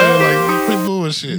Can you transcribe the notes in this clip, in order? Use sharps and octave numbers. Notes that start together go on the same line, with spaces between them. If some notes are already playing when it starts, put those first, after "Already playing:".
Already playing: A#3 C5
G4
D#4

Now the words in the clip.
saying? Like, you quit bullshit.